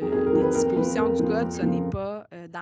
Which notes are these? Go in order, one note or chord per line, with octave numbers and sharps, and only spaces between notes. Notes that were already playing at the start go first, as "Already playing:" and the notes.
Already playing: F2 D#3 F#3 G#4 A#4
F2 G#4
A#4
D#3 F#3
B4
F2 A#4
F3 B4
F2 A#4
F3
F2
C#3 F3